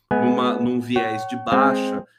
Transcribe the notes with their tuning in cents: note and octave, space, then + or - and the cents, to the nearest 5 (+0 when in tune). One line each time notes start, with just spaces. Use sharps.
G#3 +35 B3 +0 G#5 +0
C#5 +0 F#5 +45
G#3 +0 C4 +0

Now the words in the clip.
numa, num viés de baixa.